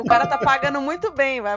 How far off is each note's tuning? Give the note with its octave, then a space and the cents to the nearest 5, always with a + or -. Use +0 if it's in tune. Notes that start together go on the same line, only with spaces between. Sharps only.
F5 +0 D6 +35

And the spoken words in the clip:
O cara tá pagando muito bem, vai.